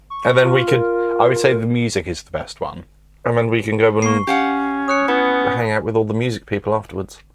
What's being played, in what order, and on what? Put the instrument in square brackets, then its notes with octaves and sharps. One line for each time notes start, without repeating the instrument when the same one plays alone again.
[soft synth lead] C#6
[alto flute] F4
[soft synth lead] A#4
[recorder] A#3 [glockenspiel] C#6 C7
[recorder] C#4 [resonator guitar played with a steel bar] G4 F5 F#5
[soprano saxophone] C#5 [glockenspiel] D#6 F#6 C#7
[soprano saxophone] B3 [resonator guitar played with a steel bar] E4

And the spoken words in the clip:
and then we could, I would say the music is the best one. and then we can go and hang out with all the music people afterwards.